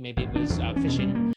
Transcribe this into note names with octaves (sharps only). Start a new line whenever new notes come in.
G#1
D4
E2
C#4
B2
G3
A#3